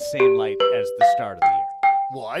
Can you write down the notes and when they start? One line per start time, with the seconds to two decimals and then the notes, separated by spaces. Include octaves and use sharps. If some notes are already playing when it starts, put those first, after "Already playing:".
Already playing: D5
0.20 G4
0.60 B4
1.01 F5
1.42 G5
1.83 G5